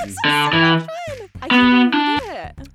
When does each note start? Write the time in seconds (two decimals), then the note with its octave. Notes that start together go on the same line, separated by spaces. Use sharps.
0.25 D3
0.53 E3
1.51 B3
1.94 D4